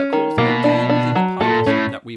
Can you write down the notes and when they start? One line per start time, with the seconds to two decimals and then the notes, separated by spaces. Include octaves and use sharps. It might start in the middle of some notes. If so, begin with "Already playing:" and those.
Already playing: C#4
0.13 D#3
0.38 B2 A#3
0.64 D4
0.89 D4
1.15 F#3
1.40 A#2 A4
1.66 A2 C#4